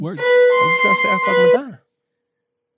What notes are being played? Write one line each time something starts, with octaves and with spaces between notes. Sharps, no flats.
B4
C6
B4